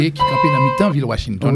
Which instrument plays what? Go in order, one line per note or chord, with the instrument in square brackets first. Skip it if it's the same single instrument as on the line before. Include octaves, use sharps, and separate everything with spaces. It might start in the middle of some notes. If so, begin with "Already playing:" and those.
[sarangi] C5 [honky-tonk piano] B5